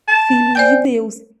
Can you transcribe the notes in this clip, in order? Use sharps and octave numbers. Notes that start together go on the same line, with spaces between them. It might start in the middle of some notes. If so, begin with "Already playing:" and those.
A5
C5 D5 G5 G#5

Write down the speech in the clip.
filhos de Deus